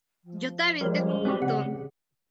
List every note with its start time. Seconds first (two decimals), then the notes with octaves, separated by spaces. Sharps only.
0.24 F3
0.81 F3 G3 G#3 A#4 C#5
1.25 F#3 G#3 C4 G4 B4 D5
1.42 C#3 F#5
1.64 G#4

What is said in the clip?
Yo también tengo un montón.